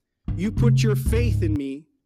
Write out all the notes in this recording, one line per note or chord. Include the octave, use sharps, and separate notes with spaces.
G2
C3 A3
C#2 G#2